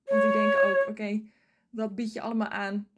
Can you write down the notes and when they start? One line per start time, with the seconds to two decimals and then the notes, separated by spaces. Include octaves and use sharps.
0.09 C#5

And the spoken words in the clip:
Want die denken ook, oké, wat bied je allemaal aan?